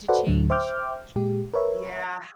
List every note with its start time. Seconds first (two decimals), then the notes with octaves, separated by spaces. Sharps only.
0.08 F#4 A4 B4 C5 D5 F#5
0.27 D2 A2 D3 F#3 A3
0.50 C5 E5 G5 D6 F6 G6
1.16 A#2 G#3 G4
1.54 A#4 B4 C#5 E5